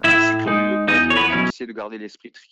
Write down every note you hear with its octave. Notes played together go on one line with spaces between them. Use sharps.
A2 E4 E5
G#3 D#4
E2 D#4 D#5
C#5
B3 B4
B2 F#3 C#4 E4